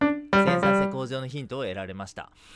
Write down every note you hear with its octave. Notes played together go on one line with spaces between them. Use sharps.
D4
G3
F3
G3